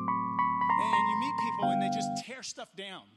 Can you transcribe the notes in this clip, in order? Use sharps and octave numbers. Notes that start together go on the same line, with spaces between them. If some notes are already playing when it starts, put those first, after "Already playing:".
Already playing: A2 F#3 A3 C4 C6 D6
B5 C#6
B5 C#6
B5
A#5 C6
A#5 C6
A#5 C6
D3 G3 B3 D4 F5 G5